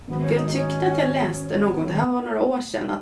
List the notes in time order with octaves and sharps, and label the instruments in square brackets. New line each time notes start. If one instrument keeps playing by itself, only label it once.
[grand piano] G#1 G#2 D#3 F#3 [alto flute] B3
[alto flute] C#4
D#4
C#4
C#4
C#4
B3
[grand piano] D#3 [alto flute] C#4